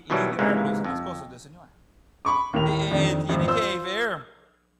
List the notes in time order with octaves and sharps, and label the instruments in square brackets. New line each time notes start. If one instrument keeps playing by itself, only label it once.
[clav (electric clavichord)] B2 D#3 E3 F#3 G3
C#2 G#2 C3 E3 G#3 A#3
F2
[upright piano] B5 C#6 D6
D#2 A2 A#4 F7
F2 D#3 A3 D4
G#1 F2
F4 C5 E6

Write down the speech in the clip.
liderarlos en las cosas del Señor. Eh, eh, tiene que ver